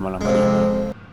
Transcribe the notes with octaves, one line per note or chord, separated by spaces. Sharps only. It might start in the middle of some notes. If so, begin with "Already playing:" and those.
F2 C3 G#3